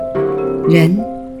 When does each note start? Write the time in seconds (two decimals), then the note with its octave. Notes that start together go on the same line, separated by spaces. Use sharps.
0.15 D3 F#3 A#3 E4 G4
0.38 A#4
0.64 G4